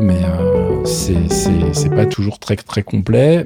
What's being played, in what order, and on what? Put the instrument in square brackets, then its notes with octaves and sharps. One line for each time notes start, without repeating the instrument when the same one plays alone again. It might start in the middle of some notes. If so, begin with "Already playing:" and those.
Already playing: [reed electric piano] C#5
[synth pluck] F#3
F#3
[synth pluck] F#3 [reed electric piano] B4
[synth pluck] B1 [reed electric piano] A4
[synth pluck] A1 [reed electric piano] F#4
[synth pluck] E3
C#2
G3
[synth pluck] A1 [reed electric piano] G4
[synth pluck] G3
D3
D3
[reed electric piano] F#4